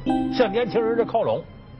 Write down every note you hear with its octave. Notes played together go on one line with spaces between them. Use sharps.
C4 D#4 E4 G5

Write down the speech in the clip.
向年轻人这靠拢，